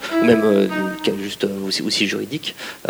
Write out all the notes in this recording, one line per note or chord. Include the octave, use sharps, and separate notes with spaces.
E4
D#4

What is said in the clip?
ou même euh, juste euh, aussi, aussi juridique.